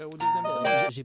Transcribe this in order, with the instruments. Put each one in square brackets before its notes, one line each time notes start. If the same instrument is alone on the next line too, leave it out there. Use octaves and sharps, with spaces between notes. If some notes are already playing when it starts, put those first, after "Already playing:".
[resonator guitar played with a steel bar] A#2 A#5
[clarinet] D#5
[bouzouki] A#3 D5 [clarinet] G5